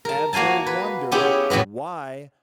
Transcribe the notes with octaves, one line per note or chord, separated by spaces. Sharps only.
A#4 A5
A#3 F#4 F5 G#5 A5
B4
B3 C#4 E4 F4 G4 G#4
F2 A2 C#4 F#4 B4